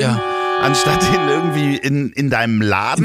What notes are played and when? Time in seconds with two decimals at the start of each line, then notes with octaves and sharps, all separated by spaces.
0.15 F#4 D5 G5 G#5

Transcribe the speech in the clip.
ja. Anstatt den irgendwie in, in deinem Laden?